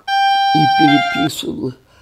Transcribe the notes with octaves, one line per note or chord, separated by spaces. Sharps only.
G5
F5
F5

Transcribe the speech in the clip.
и переписывал